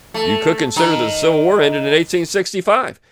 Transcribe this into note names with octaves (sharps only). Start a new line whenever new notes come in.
A3
D#3 D#4